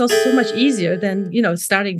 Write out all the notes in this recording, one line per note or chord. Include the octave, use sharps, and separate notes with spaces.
G#4 A4 E5 G5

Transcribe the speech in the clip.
also so much easier than, you know, starting